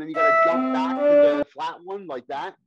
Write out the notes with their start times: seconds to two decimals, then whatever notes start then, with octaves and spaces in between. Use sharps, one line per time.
0.16 E5
0.51 C4
1.00 D4